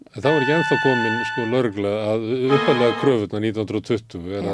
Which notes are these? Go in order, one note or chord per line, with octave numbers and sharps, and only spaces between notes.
A5 F#6
A#3 B3 A4 D#5 G#5 C6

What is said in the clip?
en það var ekki enþá komin sko lörgla að uppalega kröfunna 1920 er Já.